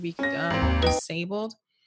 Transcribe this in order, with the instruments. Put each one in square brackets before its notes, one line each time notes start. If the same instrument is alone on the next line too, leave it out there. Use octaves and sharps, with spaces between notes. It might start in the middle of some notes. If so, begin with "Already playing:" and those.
[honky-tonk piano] C#4 A#6
G#1 C4
[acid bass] D#2
[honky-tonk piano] D#4 [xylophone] B4 G5